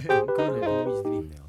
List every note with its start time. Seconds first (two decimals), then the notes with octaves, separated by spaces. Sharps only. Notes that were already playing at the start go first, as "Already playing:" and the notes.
0.09 G4 G#4 C5
0.28 G4 B4
0.39 D#4
0.48 G#4 C5
0.62 F4
0.66 D#4 G#4 C5
0.85 G4 B4
1.05 D#4 G4